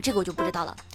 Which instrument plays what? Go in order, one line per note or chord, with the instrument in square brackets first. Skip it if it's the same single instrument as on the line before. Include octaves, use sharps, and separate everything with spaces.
[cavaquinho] D5
[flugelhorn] E4 [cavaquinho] C5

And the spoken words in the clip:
这个我就不知道了。